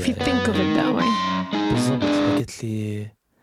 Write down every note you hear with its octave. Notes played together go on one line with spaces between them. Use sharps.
B3
D#3
F#2 C6
G#3 D#4
B2 B3
G#3 D4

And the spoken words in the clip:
you يعني think of it that way. بالضبط. فقلت لي